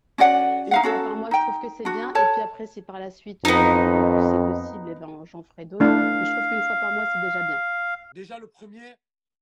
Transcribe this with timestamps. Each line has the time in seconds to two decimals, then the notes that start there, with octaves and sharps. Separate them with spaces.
0.18 C#4 F#4 D5 F#5
0.71 D#4 F5 F#5
0.83 C#4 F#4 A4
1.31 D#4 G5
1.85 D4 F#4
2.15 A4 C#5 A5
3.45 F2 B3 D#4
5.80 A3 D4 E4 F5